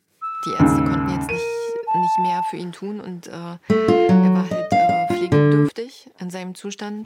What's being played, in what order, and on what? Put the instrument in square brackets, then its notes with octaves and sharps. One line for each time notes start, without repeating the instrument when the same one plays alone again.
[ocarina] E6
[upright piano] D#2 G#2 C#3
[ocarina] A#4 [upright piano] D#7
[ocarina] A5
[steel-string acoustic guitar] A3
F4
F#3
D#5
F5
F5
F4
D3